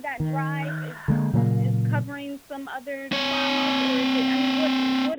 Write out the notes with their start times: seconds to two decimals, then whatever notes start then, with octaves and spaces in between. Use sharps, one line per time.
0.20 D#3
1.08 D3 G#3 A#3
1.33 A#2 C#3 F#3 A#3
3.12 C4 C#5